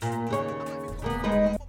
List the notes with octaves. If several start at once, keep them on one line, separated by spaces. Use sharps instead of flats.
A#2
D#2 C#3 C#5
C#3 A#3 B3
G#3 D#4 B4